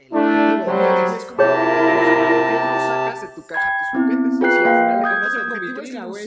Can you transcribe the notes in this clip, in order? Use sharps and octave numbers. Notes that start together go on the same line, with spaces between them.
A3 D4 E4
F#3 G3 C5
C3 E4 F4 G4 G#4 A#4 C#5 A5
G5 B5 G#6
B3 C4 E4
F4 G#4 B4 G5 F#6 C7
A#3 F5 G5
D#6 G6 G#6